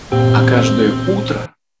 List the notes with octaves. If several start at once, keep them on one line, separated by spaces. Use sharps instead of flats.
A#1 E2 G2 A#2 C4 G4